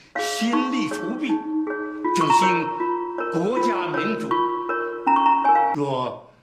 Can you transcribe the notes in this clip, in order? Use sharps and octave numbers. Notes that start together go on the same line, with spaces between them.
G#4 C#5 F5
D#4 C#6
G#4 C#5
D#4
G#4 C#5
F4
C#6
A#5
A#4 C#5
F4
A#4 C#5
F4
A#4 C#5
F4 C#6
A#4 C#5
C#4 A#5
C#6
A#5
A#4 C#5 G#5
F5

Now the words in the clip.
新力除弊，振兴国家民主。若